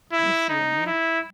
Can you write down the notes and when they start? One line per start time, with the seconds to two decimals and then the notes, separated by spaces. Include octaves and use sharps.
0.13 E4
0.49 D#4
0.87 E4